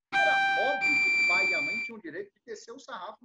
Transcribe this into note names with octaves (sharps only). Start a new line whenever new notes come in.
G5
D7